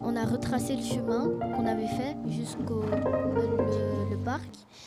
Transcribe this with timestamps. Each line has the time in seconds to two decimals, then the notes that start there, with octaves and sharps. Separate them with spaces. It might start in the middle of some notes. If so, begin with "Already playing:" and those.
Already playing: A#1
0.23 A#2
0.57 A#1
0.91 A#2 C5
1.07 A#4
1.24 F3 A#4
1.41 F5
1.53 A#1 G5
1.65 F5
1.91 A#1
2.24 D#3
2.59 G1
2.92 F2 D#5
3.06 C5
3.13 D#5
3.25 G1
3.35 A#4
3.51 A#4
3.59 G1 C5
3.92 G1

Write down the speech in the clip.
on a retracé le chemin qu'on avait fait jusqu'au le, parc,